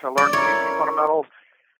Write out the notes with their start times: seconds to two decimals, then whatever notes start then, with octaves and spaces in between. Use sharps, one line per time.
0.18 D5
0.33 E4 A#4 C#5
0.59 C#4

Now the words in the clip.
I learned DC fundamentals,